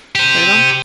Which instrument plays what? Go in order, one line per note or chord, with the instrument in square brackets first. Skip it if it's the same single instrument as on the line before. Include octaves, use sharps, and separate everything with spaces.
[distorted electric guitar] G4 C5